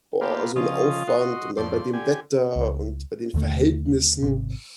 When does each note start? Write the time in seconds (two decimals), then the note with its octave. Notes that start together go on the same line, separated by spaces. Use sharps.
0.21 F3 A#3 B3 F4 G4
0.56 C#3 F3 F4 D#5
1.07 F#4 D#5 C6
1.57 F2 A2 F3 D5 C6
1.93 D3 G4 G#5
2.56 C#2
3.34 D#2 D3 A3
4.23 G#1 C3